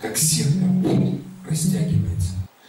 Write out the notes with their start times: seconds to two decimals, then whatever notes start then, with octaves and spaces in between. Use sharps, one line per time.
0.22 D#3
0.32 D#3
0.42 C#3
0.53 F#3
1.50 D#3
1.64 F#3
1.78 D#3
1.93 G#2
2.07 F#2
2.21 F#2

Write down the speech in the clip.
как сетка растягивается.